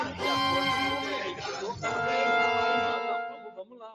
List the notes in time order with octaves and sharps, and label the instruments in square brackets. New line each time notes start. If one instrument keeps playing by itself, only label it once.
[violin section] C#4 G5 C6
[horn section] A#3 B3 A4 F5